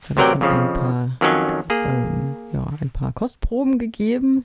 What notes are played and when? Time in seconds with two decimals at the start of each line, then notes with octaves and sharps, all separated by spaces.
0.17 A1 C3 F#3 A#4 D5 G5
0.41 F2 C#3 F3
1.21 F2 D#3 F#3 C#4
1.70 A#3 G#4